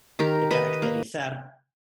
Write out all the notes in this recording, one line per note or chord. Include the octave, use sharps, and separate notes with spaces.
D#3 G4 A#4
D#3 B4 D#5
A#3